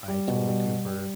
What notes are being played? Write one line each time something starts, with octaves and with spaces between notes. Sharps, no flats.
G3
B2
G3
G3
G3